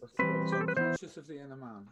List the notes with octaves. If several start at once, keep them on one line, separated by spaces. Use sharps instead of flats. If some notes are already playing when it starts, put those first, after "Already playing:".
E3 G3 C4 B4
G4
A4
B4
E3 B3 E4 C5